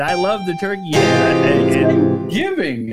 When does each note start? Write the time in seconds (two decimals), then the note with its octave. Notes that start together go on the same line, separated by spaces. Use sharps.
0.08 G5
0.93 G#2 C3 E3 G#3 F4 G4